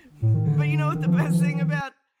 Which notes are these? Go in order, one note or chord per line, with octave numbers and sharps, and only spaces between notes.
A2
D#3
D3
D#3
F3
D#3
F3
D#3